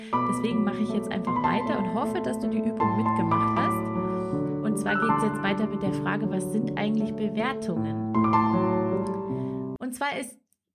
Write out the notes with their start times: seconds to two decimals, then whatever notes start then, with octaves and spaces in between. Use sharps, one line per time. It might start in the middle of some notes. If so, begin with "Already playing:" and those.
Already playing: A3
0.13 B2 B5 D6
0.51 F#3
0.89 A3
1.27 B2 C6
1.36 B5
1.44 A5 C6
1.66 A3
2.04 A3
2.43 A3
2.80 A2 A5 C6
3.06 A5 C6
3.19 A2
3.31 B5 D6
3.56 F#3 B5 D6
3.95 F#3
4.33 D3
4.71 G3
4.89 F#6
4.95 E6
5.02 D6
5.09 D3 A5 C6
5.47 G3
5.86 D3
6.24 F#3
6.62 D3
7.00 A3
7.39 A3
7.76 A2
8.15 A2 C6
8.24 D6
8.33 A5 C6
8.53 F#3
8.92 G3
9.30 C3